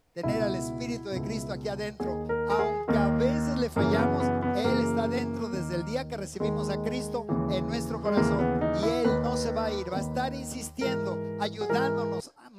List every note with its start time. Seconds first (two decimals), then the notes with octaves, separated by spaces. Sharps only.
0.23 C#2 B2 E4
1.11 C#2 B2
2.00 D#2 D#3 G#4
2.29 A#4
2.50 A#4
2.59 G#4
2.88 D#2 D#3 A#3
3.76 F#2 C#3 E3 A#3
3.93 A#3
3.99 B3
4.20 B3
4.42 B3
4.64 F#2 C#3 E3 A#3
5.52 D#2 D#3
6.40 D#2 D#3 G#3
7.29 D#2 C#3 E3
8.05 G#3
8.17 D#2 C#3 E3 A#3
8.39 B3
8.61 D#4
8.83 E4
9.05 D#2 D#3 B4
9.26 B4
9.92 D#2 D#3
10.81 G#2 E3 A#4
11.61 G#4
11.70 G#2 E3 A#4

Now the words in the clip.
tener al Espíritu de Cristo aquí adentro. Aunque a veces le fallamos, Él está dentro desde el día que recibimos a Cristo en nuestro corazón. Y Él no se va a ir, va a estar insistiendo, ayudándonos,